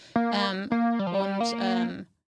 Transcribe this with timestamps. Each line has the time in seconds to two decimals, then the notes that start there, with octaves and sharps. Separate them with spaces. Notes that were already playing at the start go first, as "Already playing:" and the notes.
0.16 A#3
0.72 A#3
0.99 G3
1.07 F3
1.15 G3
1.40 A#3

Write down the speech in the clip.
Ähm, und ähm,